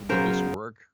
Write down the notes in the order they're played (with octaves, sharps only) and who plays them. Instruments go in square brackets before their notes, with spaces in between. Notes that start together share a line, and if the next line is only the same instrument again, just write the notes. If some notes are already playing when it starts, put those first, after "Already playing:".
[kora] C#3 F#3 B3 A#4 C5